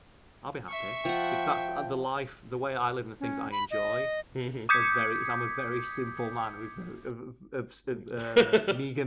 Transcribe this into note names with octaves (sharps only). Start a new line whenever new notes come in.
E5 C#6
F3 F#5 G5
C#4
B5
D#5
D6 D#6 G6 G#6 B6 C#7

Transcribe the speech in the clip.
I'll be happy because that's the life, the way I live, and the things I enjoy. hmm Are very, I'm a very simple man with very of, of, of uh, meager